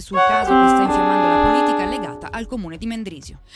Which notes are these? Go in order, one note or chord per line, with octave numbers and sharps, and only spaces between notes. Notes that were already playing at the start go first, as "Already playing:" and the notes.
C#5 F#5
C4 G4
D4 G#4